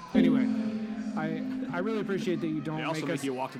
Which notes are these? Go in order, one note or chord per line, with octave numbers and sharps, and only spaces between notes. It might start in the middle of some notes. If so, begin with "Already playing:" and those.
G#3 A3 C4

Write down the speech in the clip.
anyway I I really appreciate that you don't they also make make us you walk to